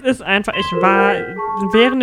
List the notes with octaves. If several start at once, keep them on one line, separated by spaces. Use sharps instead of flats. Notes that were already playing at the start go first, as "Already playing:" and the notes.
C6 G#6 B6 E7 G7
F4 F#4 A4 A#4 C5
F#5 G5 F6 G6
B6
G#4 A5 C#6
C#6 D#6 F#6 G6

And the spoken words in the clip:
ist einfach, ich war, während